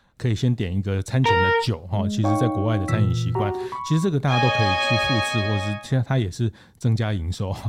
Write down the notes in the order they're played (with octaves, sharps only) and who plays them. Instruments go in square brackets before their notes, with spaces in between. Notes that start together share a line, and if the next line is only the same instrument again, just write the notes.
[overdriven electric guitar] A#4
[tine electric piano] G#3
D#4 C#5 F5 G5 C#6
A#2 E3 E6 B6
F#4 G4 A#5
B5 C#6
[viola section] C#5 D#5 G#5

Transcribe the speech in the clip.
可以先点一个餐前的酒哈，其实，在国外的餐饮习惯，其实这个大家都可以去复制，或者是现在它也是增加营收，